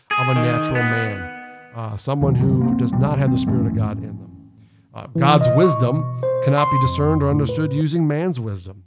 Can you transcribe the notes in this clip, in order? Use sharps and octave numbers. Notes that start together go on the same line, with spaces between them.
G#4
D#3
B3
D#2 B2 D#3 F#3
D2 G2 F#3 G3
A#3 C4
D#1 B1 C3 G3
D#1 C4
G#1 F2 A2 C#4
E3
D#5
C#6
B2
C5
C6
F2
A2
B4